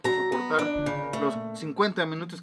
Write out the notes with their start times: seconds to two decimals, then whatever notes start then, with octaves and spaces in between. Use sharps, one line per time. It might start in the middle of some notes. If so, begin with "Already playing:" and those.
0.04 F#3 A#5
0.32 B3
0.59 D4
0.86 C#3
1.13 A3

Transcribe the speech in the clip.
por soportar los 50 minutos